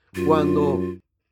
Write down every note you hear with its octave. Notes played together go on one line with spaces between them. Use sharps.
F#2 F4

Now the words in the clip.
cuando